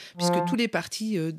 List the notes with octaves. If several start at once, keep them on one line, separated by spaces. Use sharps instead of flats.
F3